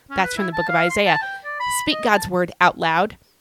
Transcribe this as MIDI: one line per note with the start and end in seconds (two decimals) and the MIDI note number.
0.10 0.19 61
0.24 0.36 71
0.37 0.47 64
0.53 0.66 81
0.69 0.89 77
0.90 1.01 84
1.06 1.20 81
1.22 1.36 79
1.44 1.57 74
1.60 1.84 83
1.91 2.05 75
2.11 2.25 81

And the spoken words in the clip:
That's from the book of Isaiah. Speak God's word out loud.